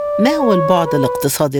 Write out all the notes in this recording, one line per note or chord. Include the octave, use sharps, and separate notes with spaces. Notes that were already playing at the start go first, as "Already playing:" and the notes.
Already playing: D5
C#5
B4